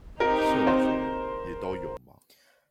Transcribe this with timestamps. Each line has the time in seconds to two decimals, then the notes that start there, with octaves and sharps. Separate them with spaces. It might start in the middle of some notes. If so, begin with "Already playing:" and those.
0.20 C4 D#4 G4 A#4
0.67 C5